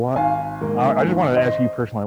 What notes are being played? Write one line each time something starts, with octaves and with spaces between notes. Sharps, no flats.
G#1 F5 G#5
G#2 D#3 A#3
G#1
C5 D#5